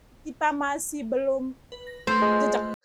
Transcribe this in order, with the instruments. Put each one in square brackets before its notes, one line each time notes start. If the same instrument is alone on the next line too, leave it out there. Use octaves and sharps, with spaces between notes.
[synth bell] B4
A#6
[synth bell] A3 F4 B4 [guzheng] C5
[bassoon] G#3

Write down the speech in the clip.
kita masih belum jejak